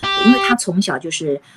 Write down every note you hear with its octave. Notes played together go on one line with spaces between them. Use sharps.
G4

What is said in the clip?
因为他从小就是